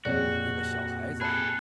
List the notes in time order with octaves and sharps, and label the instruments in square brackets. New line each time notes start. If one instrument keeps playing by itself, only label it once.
[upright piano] D#1 F2 [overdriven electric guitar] F#4 [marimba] G#4 C#5 D5 [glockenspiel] F#6
[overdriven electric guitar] G#4 A4 [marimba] A5 G#6 [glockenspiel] B5 F#6